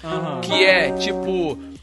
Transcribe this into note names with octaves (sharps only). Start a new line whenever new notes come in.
F3 F#4
F#3 C#4 D#4 G4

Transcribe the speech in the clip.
Aham. Que é tipo.